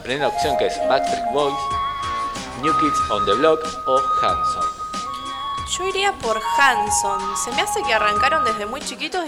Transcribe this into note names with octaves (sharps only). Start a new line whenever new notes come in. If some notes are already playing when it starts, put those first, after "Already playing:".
G#5
F5
D#5
F5
D#5
F5
F5
G#5
C#6
D#6
D#6
C#6
C#6
A#5
G#5
G#5
A#5
D#6
C#6
G#5
G#5
C#6
D#6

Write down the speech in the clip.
primera opción que es Backstreet Boys, New Kids on the Block o Hanson. Yo iría por Hanson. Se me hace que arrancaron desde muy chiquitos